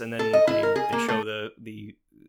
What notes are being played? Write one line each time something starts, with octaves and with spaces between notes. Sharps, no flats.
A4
D#5
E4
A#4
G#4
A#3
A3